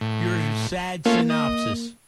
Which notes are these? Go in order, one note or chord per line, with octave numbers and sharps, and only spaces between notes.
A2
A3 A#3 C#4 F4
D#5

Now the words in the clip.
your sad synopsis.